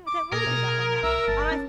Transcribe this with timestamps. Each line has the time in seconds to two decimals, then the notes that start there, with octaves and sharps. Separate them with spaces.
0.07 D6
0.32 A#2 G#4 A#4
0.47 B2
1.03 C2 E5
1.28 G1 A5
1.51 C#4